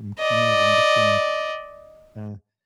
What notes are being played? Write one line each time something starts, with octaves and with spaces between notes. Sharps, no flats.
D5 D#5